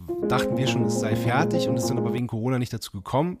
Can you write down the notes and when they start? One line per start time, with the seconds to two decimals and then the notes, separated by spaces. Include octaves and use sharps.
0.08 F4
0.22 G#3
0.37 C4
0.52 A#2
0.66 A#2
0.80 G#3
0.95 C4
1.10 A#2
1.24 A#2
1.39 G#3
1.53 C4
1.67 A#2
1.82 A#2
1.97 G#3